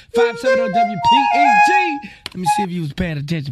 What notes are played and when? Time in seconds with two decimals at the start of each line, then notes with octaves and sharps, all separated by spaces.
0.14 A#4
0.44 C5
0.74 F5
1.03 A#5
1.17 G#5
1.31 F5
1.45 G#5
2.46 G#5